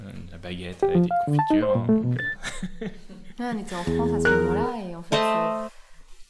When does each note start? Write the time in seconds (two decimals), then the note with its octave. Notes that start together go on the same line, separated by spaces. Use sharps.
0.83 G4
0.95 F3
1.11 F5
1.27 D3
1.39 A5
1.50 D#4
1.62 C5
1.75 A#2
1.89 A3
2.04 B2
2.19 A6
3.87 E2 G#4
4.25 A#4 F#6
5.12 A3 C5 D#5 E5